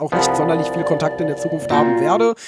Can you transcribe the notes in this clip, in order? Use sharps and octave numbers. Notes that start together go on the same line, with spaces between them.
C2 F3 B3 D5
A#2 F4 F#4 G5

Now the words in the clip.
auch nicht sonderlich viel Kontakt in der Zukunft haben werde.